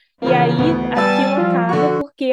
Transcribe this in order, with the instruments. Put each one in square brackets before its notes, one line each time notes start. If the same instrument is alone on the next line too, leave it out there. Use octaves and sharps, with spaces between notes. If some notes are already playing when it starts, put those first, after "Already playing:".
[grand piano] C#3 F3 A#3 [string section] E3
[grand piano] D2 [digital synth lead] B3
[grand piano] G3 B5 E6 [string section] G#5 A5 A6
[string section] F3 [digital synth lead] F4
[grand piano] D3 C#6 [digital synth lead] F#4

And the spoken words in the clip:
e aí aquilo acaba porque